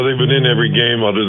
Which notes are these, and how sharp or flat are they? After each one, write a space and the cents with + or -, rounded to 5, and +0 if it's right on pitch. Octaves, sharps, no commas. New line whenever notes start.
D3 +35